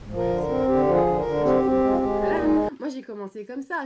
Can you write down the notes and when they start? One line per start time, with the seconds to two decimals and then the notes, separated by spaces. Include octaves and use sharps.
0.10 F3
0.17 A#4
0.29 D3
0.43 A#4
0.49 C4
0.68 D3 G4
0.87 F3
0.94 G#4
1.07 D3
1.19 A#4
1.26 D3
1.45 C4 G4
1.64 C4
1.71 G4
1.84 G#3
1.92 F4
1.96 G4
2.02 G#3
2.22 A#2 G4
2.41 G#3 D#4